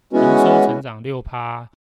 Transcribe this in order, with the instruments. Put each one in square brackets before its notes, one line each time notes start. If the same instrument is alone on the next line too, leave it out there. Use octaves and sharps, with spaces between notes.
[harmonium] E3 G#3 B3 C#4 F#4